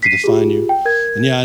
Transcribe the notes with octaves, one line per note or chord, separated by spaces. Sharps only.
B6 C7 D#7
F4 G4 G#4
G5
A#4 G#6